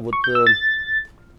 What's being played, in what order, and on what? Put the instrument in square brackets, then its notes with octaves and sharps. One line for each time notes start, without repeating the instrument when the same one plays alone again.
[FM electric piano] C#6
G6
E6
A6